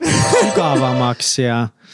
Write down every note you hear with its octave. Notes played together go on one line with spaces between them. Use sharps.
C4 A#4 D5 E5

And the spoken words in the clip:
sügavamaks ja.